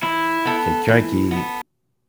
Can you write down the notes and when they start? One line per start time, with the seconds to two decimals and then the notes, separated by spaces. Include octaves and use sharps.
0.02 E3 E4
0.45 B3 A4
0.88 E3
1.31 B3
1.36 A4